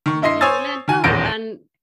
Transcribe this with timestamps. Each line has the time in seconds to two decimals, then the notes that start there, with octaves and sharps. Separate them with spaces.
0.06 D#3 C#6
0.22 G2 E4 D#5 C6 C7
0.41 C5 C#5 G#5 D#6 E6 A6
0.88 D#3 G#5
1.04 D#1 A1 E2 G6 A#6 D7